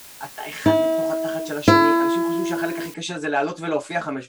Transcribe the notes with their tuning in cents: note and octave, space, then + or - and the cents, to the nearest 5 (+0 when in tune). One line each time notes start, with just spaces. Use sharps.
E4 -35
E4 +30